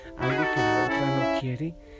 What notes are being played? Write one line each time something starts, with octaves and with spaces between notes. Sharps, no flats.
D#4 E4 F#4
G#4
B4
A4
D#4 F#4
C#4 E4
E5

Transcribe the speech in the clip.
algo que la otra no quiere